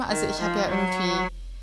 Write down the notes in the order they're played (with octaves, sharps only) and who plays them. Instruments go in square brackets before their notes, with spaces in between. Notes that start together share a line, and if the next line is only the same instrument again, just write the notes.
[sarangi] D#3
F3
F#3